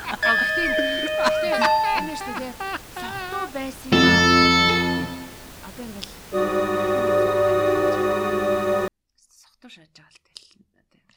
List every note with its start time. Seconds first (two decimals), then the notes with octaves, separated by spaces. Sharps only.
0.23 D#5 G#6 A6
1.62 A5
3.93 F2 A4
6.33 G#2 G3 F#4 D5 D#6